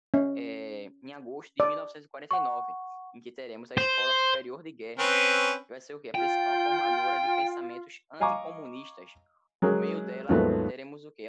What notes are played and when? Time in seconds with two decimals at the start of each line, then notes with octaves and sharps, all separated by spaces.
0.14 C#4
1.60 D5
2.31 F#5 C#6
3.78 C5
4.99 C4 C#4 B4
6.15 F4 G5
8.20 D#5 F5 G#5 A#5 C#6 D6
9.62 F#3 G#3 C#4 G#4 A#4
10.29 D#2 G#2 F3 F#3 A3 B3